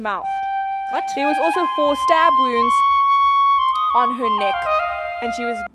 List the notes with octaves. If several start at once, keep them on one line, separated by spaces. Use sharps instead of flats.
G5
G#5
G5
G#5
C6
C6
C#6
C6
D#6
C#6
C6
G5
F5
D#5
F5